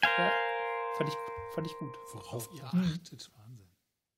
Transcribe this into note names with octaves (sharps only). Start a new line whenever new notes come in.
A#4 C5 F5 G#5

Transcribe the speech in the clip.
Ja, fand ich, fand ich gut. Worauf ihr achtet, Wahnsinn.